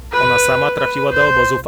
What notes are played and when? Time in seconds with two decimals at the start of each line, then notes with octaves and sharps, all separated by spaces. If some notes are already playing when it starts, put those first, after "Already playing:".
0.12 B4
0.78 B4
1.12 C5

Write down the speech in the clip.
Ona sama trafiła do obozu w